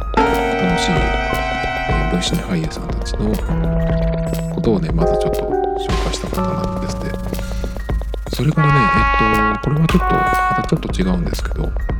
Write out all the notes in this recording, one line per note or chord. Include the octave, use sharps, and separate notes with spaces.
C3 A#3 C#4 A4 A#4 E5 F#5 G5
E3
F#4 G#4 C5 D#5 G5
D4 F#4 G4 F#5 G5
G#2 F#3 C#5 A5 D6 E6
C#4
F#4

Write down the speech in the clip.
の楽しい、えー V シネ俳優さんたちの ことをねまずちょっと紹介したかったなんですね。それからねえっとこれはちょっとまたちょっと違うんですけど